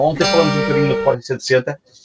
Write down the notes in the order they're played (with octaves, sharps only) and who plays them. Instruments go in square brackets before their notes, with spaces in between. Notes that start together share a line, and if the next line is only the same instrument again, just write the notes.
[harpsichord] G3 G4 [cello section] A#4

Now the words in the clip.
Ontem falamos um bocadinho no Sporting 160